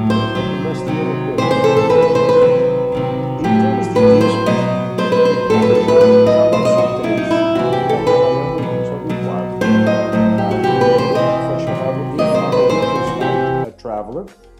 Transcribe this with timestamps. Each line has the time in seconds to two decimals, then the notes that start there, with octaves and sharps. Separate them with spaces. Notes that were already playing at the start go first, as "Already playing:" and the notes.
Already playing: A2 F#3
0.10 C5
0.35 C3 D#3 F#3
0.87 C3 D#3 F#3
1.38 C3 E3 C5
1.51 C5
1.64 A4
1.77 A4
1.90 C3 E3 B4
2.02 B4
2.15 C5
2.29 B4
2.41 C3 D#3 F#3
2.92 C3 D#3 F#3
3.44 A2 F#3 G4
3.95 A2 F#3 B4
4.21 C5
4.46 B2 F#3 D#5
4.98 B2 F#3 C5
5.12 B4
5.25 C5
5.50 A2 F#3 A4
5.62 B4
5.75 A4
5.88 B4
6.01 A2 F#3 B4
6.26 D#5
6.52 B2 F#3 C5
6.65 D#5
6.78 F#4
7.03 B2 F#3 E4
7.17 D#4
7.31 E4
7.55 C3 E3 F#4
7.73 G4
7.89 A4
8.07 C3 E3 B4
8.58 B2 F#3
9.09 B2 F#3
9.61 A2 F#3 C5
9.86 D#5
10.12 A2 F#3 C5
10.38 G4
10.51 F#4
10.63 C3 E3 G4
10.81 B4
10.98 C5
11.15 C3 E3 D#5
11.67 C3 D#3 F#3
12.18 C3 D#3 F#3 D#5
12.35 C5
12.52 B4
12.69 C3 E3 C5
12.82 C5
12.95 F#4
13.07 F#4
13.20 C3 E3 G4